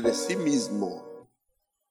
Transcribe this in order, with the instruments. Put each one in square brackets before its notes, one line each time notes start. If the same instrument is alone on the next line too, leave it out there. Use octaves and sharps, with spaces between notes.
[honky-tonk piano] B3 D4 A#4 B4 C#5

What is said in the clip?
de sí mismo,